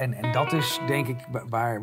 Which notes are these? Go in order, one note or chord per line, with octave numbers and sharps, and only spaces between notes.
D#4
A#4
F#4
B4
E4